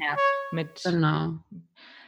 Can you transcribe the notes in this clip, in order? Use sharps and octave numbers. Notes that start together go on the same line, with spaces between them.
C#5